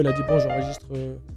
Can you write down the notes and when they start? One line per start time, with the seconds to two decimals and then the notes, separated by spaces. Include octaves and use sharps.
0.07 D#5
0.29 D5
0.50 F5